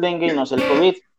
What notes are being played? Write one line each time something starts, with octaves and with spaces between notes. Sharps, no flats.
C#4 C5 D5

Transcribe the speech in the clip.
dengue y no sea el COVID.